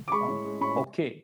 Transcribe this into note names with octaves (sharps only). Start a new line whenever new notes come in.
D6
G#3 B5 C#6
A2
G#3
A2 B5 C#6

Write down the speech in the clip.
On. Ok,